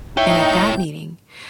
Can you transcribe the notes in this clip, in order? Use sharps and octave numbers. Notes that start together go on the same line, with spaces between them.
D#4 E4 C#5 E5 G5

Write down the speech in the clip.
And at that meeting,